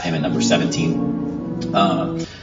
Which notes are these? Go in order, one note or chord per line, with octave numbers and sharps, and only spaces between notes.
A#2 D3 F#3 A#3 C#4
F2 C#3 F3 A#3 C#4
A#2 E3 F#3 B3